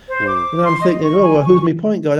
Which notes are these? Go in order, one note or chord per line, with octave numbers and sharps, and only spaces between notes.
C5
D6
C6
D#5
C#6
G#5
C#6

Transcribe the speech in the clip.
Mm. And I'm thinking, oh, well, who's my point guard?